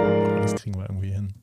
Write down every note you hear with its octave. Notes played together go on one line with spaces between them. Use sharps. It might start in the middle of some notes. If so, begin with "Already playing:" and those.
Already playing: G#2 F3 G#3 A#4 D5 F5